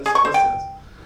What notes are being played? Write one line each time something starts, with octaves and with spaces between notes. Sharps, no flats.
G#4
C#6
C5
G5